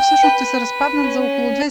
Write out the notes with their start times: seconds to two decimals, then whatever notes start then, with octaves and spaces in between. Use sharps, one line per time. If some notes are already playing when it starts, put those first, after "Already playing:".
Already playing: G5
0.23 B4
1.04 C#4